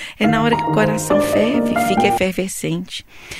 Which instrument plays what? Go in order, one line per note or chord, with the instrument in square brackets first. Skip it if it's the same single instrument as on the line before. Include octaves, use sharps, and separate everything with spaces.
[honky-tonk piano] D#3 F5
A#5
D#3
C5
D4 D5
D#5
A#3
F5
A#2 G5